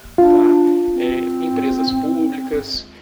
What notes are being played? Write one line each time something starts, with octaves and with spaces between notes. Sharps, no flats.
D4 F4
C4